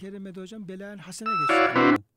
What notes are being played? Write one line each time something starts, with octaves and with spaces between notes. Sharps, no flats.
E6
E4 F#4 C#5 D5 F5
C4 D4 E4 F#4 B4